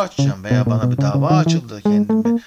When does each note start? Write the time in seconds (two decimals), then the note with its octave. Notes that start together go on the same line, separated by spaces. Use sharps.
0.19 C#3
0.51 B2
0.67 A#2
0.83 B2
0.98 C#3
1.14 C#3
1.30 D#3
1.46 E3
1.85 G#3
2.10 A3
2.25 A#3